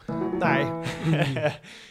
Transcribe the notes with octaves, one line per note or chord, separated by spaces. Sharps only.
E3
F#3
F#3
E3